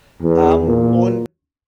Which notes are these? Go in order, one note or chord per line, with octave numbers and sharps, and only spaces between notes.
E2
A#2